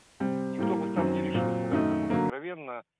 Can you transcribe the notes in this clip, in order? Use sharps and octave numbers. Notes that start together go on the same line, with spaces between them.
C3 G3 C4
A2 G3 A#3
F#2 D#3 F#3 C4
A#2 F#3 C4
F#2 D#3 A3 D#4
D3 F#3 A#3